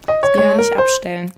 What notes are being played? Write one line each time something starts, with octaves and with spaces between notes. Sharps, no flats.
D#5
C#5
C#5
A#4
C5